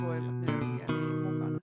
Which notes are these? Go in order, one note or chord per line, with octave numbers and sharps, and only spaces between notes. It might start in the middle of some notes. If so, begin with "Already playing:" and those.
Already playing: B2
A#2 D3
B2
B2 D#3